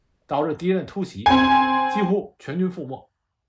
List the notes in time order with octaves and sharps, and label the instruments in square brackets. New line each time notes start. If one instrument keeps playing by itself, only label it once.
[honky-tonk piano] C4 G#5